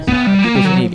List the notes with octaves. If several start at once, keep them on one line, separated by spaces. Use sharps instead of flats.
B3
G3
A#3
G3
F#3